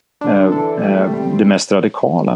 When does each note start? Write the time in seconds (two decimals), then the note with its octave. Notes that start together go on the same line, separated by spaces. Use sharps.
0.21 D3 D4
0.52 E3 A4
0.83 G3 A3
1.14 G3 C4